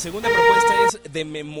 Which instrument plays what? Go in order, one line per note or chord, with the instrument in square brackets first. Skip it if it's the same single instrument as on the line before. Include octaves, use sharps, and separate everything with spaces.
[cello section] A#4